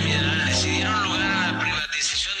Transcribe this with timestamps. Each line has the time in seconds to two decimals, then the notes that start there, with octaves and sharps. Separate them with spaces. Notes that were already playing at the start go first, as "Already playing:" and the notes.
Already playing: G2 D#3 F#3 A3 E4 A5
0.38 F#2 F#3 C4 D#4
1.01 A2 F#3 C4 D#4